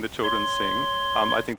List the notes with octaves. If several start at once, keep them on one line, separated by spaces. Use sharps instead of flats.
C#5 C6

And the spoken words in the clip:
the children sing. Um, I think